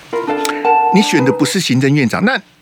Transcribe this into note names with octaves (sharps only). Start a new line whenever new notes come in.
E4 F4 A#4 F5
D4 A4 F5
A#4 F#5 A5
D4
D#4 B4 G#5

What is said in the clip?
你选的不是行政院长，那